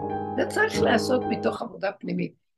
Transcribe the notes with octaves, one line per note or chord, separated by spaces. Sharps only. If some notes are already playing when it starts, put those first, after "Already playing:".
Already playing: G2 D#3 G#3 G#5
G5
G2 D#3 G#3
G5